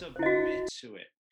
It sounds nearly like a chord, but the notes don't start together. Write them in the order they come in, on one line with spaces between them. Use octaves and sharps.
C5 E4 D#5 F#4